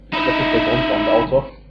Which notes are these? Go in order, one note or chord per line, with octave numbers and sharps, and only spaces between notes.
D#4 E4